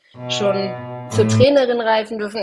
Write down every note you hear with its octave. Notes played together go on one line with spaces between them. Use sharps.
B2
A2